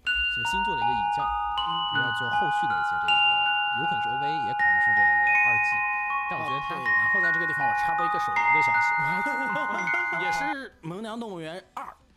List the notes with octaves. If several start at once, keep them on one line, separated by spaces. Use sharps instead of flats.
F#6 F7
A#5
G#5
D#6
C6 F#7
F#6
G#5
F6
G#5 F7
F#6
G#5
G#5
G#5 A#6
G#5 A#6
D#7
C6 C#7
C6
C#6
C#6
C6 A#6
F#6
G#5
D#6
A#5 C7
F#6
F#6
C6
C7
F#6 C#7
G#5